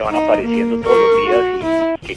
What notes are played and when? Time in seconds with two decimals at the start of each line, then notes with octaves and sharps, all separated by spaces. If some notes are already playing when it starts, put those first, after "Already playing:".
0.11 D#4
0.42 A#3
0.84 A#4 C#6
1.26 F#4
1.63 E4